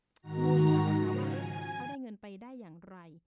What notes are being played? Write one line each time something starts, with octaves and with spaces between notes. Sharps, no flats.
G#2 D#3 F#4 A#5
C#3 F3
G#5